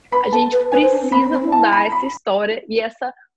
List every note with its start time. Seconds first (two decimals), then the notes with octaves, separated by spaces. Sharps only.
0.12 B4 B5
0.32 A4 A5
0.52 B4
0.72 B4 G#5
0.82 C5
0.92 D4
1.02 C4
1.12 B3 B5
1.22 C4
1.32 C4
1.42 E4
1.52 A5
1.72 B5
1.92 B5